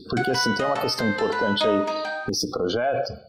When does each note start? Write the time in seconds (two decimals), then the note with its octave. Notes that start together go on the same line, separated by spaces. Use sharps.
0.17 F#5
0.34 B4
0.59 D#5
0.75 A4
0.98 C5
1.18 A4
1.32 B4
1.60 D#4
1.87 D#4
2.05 G5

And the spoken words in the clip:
Porque assim, tem uma questão importante aí esse projeto,